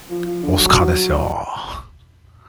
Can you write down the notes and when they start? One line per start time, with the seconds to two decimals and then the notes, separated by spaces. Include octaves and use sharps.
0.10 F3
0.27 F3
0.43 D3
0.59 F#3
0.79 F3
0.84 F#3